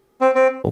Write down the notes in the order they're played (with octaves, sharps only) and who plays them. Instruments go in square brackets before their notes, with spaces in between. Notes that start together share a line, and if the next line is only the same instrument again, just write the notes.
[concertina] C4
C4